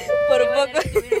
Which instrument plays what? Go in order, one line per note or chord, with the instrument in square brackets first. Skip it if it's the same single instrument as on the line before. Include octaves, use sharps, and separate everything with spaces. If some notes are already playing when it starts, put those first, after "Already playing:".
[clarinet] D5